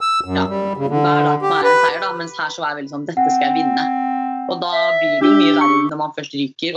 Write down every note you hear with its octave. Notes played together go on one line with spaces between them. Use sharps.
E6
F#2
G3
C#3
D3
G4
B4
C4 F#5
E5
D4 G4 E6 G7
C#6